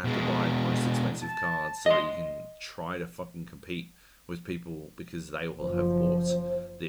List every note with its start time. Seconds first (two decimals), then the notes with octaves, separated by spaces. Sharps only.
0.04 B2 G#3
1.22 A5
1.86 D#5 C6
5.59 F#1 F3 C5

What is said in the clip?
have to buy the most expensive cards so that you can try to fucking compete with people because they all have bought the